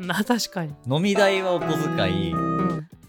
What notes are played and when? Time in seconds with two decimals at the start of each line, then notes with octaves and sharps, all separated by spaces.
1.16 F3 E5 A5
1.61 B1 E3 F#4 G#4 E5
2.32 C2 E3 D#5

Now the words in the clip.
な確かに。飲み代はお小遣い。うん。